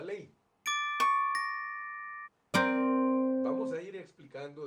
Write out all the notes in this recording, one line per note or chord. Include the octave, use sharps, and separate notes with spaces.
D6 A6 D7
C#6
A#6
C4 A#4 D5